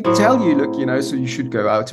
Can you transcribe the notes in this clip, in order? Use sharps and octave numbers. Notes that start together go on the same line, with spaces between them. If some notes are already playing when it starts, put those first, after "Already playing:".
A2 F#3 C4 E4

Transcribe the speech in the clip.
tell you, look, you know, so you should go out